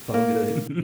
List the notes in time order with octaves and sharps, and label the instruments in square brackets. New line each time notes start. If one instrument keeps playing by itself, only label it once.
[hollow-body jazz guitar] A#3